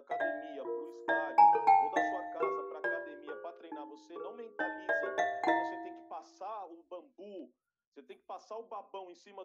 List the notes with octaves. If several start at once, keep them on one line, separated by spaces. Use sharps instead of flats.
F5
D4 D5 E5
F4 A#4
E4 D5 E5
G#5 A#5
A4 C#5
G5 A5
D#4 D#5 F5
G4 B4
F4 D5
G#4 C5
D#4
G#4 B4
D#4 C#5 D#5
D5 E5
G4 C5
D#5 F5
F#5
E4 D#5 F5